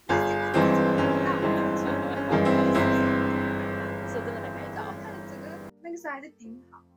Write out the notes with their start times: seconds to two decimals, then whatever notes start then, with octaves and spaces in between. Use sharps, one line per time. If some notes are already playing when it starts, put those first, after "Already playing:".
0.09 G1 F4 G#4
0.54 G2 E3 G#3 C4
0.98 G1 C#4
1.42 G2 E3 G#3 C4 E4
1.86 G1 C#4
2.16 C#4
2.30 G2 E3 G#3
2.45 C4 E4
2.74 G1 C4 E4